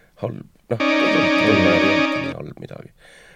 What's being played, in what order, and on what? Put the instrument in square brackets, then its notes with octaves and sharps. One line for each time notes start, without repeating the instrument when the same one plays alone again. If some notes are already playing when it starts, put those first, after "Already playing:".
[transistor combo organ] C#4 D#4 D5